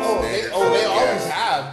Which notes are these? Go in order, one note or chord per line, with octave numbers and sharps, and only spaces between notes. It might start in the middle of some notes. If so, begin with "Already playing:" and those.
Already playing: A#2 A3 C4
G2 F3 A3 C4 A#4